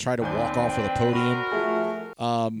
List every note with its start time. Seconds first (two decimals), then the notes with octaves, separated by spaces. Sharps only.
0.21 D#2 C4 D4 B4 G#5 G6
0.69 G5
1.13 F#4 A#4 B5
1.52 F3 A3 G#4